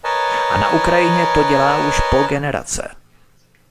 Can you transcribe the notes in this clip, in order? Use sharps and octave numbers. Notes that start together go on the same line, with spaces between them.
A#4 B4 C#5 D#5 G#5 A5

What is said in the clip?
A na Ukrajině to dělá už po generace.